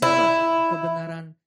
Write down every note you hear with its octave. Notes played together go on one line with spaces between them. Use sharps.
E4